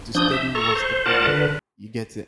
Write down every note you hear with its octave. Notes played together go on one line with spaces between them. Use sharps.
F3 D4 D#6 G6
E5
A4 A#5 C#6
C5
F4 A#4 D5 F#5 A5
D3 B4